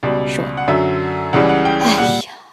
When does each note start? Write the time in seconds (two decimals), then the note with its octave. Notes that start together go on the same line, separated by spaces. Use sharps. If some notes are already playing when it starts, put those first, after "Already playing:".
0.03 C#2 B2 G3 D5
0.57 F#5
0.68 F#2 D3 F#3 E5
1.33 C#2 C#3 E3 G3 F#5
1.49 F#5
1.65 G5
1.81 G5
1.98 A#2 G3 F#5